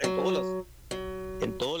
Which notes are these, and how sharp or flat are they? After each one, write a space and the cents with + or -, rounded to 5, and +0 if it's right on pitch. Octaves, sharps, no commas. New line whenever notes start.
F#3 +15
F#3 +25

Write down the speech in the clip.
en todos los, en todos